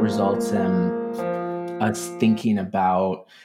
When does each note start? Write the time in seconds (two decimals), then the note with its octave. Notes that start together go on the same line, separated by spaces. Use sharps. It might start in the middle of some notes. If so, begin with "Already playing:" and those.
Already playing: F3 G#3 A#3
0.13 A#3
0.34 A#3
0.56 A#3
1.18 F3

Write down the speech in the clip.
results in us thinking about